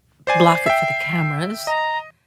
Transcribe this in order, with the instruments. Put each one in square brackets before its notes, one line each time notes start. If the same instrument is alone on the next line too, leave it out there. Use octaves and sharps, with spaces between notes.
[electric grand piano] C5 D5 G#5 [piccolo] C7
[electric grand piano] E5 G5
[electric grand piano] D#5 [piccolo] A#5